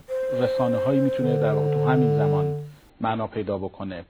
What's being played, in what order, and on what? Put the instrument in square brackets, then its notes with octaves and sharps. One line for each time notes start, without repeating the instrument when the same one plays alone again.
[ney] C5
[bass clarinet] D3